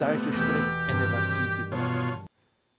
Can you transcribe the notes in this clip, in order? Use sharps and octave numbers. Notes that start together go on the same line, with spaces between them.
C3 A3 B3
E1 G4 E5
G2 C3 D#3
B2 F4 C#5 A5